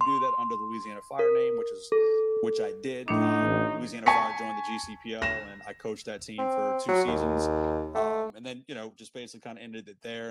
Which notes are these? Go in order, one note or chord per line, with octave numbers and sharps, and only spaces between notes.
C6
A#4
A4
A2 D4 D#4 C#7 F7
A1
G#5 A5 C#6 B6 C#7
A#6 E7
C4
F#3
D#2
A3